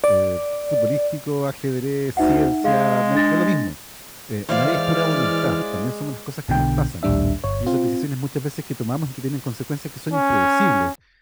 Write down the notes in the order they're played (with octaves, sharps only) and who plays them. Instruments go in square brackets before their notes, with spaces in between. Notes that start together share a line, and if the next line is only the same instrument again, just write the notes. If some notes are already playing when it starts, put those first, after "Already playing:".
[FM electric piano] D5
[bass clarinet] D2 [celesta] D#4 E5 F#5
[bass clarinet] G#3 [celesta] G#4 F5
[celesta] D4 A6 A#6
[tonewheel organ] E3 F6 [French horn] G#3 [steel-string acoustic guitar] E4 C5 F5 [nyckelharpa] D5
[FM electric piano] B1 B2 D3 G5
A#1 D#2 A2 G3 D4 E5
G1 C#5
C4 F4
[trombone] C#4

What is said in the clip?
eh, futbolístico, ajedrez, ciencia, da lo mismo, eh, nadie es pura voluntad, también somos las cosas que nos pasan. Y esas decisiones muchas veces que tomamos y que tienen consecuencias que son impredecibles.